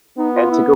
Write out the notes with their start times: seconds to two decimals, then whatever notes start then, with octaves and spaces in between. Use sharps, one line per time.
0.18 B3 D#4
0.35 F4
0.51 E4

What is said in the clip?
and to go